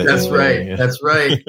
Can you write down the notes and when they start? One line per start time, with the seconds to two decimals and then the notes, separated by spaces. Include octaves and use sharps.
0.11 F#3 B4 C#5
0.34 A#4 C5